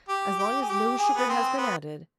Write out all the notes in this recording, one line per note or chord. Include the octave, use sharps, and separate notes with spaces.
G4
G4
G#4
G4
G#4
B3
C4
B3